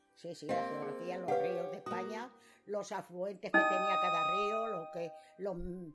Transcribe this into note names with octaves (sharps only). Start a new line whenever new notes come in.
A#3 C4 G4 D#5 F5
G#4
G4 B4 C#5 F5 F#5
A#3 F#4 D#6
D#4 D#5 G5 D#6 G6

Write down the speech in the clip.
Sí, sí, la geografía, los ríos de España, los afluentes que tenía cada río, lo que, los